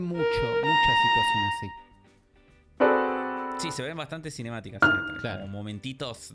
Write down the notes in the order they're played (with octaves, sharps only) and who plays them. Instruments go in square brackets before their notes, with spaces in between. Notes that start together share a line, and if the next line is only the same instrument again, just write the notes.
[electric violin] A#4
A#5
[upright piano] C4 F#4 G#4 A4 B4 D5
F6